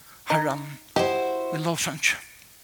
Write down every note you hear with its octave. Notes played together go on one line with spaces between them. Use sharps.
D#4
E4 F#4 G4 C5 D#5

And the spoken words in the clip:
herran i lovsang.